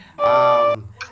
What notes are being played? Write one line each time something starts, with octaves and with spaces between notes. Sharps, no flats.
D5